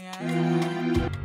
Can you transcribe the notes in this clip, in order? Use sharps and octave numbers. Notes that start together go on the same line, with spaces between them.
E3 B3 F4 G5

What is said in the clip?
Yeah, yeah.